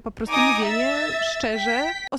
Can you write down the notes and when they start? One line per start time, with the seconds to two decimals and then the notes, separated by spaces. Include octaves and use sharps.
0.29 D#4 G#5 D6 D#6
0.64 E5 E6 A6
1.54 G5 B6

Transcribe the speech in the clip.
po prostu mówienie szczerze o